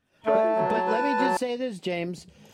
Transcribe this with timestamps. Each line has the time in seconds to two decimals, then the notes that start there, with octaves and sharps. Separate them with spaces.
0.24 A3 A5
0.56 F#3
0.87 B4
1.18 F#3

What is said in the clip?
So I think, But let me just say this, James.